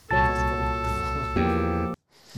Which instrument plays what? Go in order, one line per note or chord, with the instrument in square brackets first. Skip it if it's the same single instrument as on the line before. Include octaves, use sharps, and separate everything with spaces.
[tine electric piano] C2 A5 A6 [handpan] A#2 F#4 C#5 [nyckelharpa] A4
[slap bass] E2 [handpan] F3 A#3 G4